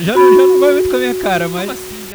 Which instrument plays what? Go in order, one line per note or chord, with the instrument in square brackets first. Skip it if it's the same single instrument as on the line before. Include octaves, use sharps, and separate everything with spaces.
[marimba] F#4 B5